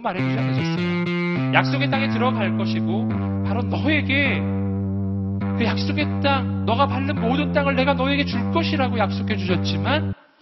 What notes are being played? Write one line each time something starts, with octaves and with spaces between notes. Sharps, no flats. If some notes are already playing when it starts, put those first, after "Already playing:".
C3
C3
E3
F3
F3
C3
A2
G2
G2
G2
G2
F2
G2
G2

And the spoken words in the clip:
말해주지 않으셨어요. 약속의 땅에 들어갈 것이고 바로 너에게 그 약속의 땅, 너가 밟는 모든 땅을 내가 너에게 줄 것이라고 약속해 주셨지만